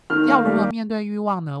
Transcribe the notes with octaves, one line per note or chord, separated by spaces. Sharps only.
D#3 F6
A#3
G3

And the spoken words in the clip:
要如何面对欲望呢？